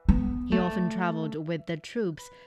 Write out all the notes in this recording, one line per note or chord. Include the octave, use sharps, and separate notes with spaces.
B3
A3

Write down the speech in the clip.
He often traveled with the troops